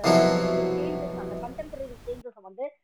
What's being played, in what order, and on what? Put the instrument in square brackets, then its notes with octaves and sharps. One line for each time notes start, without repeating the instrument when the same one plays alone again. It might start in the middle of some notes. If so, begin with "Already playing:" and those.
[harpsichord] C2 B2 F3 F#3 E4 F#4